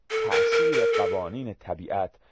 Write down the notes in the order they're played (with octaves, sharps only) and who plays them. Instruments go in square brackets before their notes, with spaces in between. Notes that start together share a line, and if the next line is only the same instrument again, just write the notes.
[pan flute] A4
A#4
A#4
A#4
A4